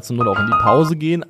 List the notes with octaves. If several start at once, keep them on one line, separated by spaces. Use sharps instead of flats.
D#6
F6
D#6
C6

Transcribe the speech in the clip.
zu 0 auch in die Pause gehen.